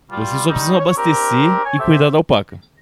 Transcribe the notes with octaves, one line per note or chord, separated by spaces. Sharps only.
B2 G3 F4
D#3 G3 D#4
C#5
C4 D4 G4 A#4
C#5 G#5
G4 A4 C5 E5